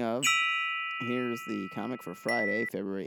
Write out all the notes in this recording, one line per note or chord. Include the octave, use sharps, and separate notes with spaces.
E6 B6 D7 D#7 F7 F#7
B6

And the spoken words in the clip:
of, here's the comic for Friday, February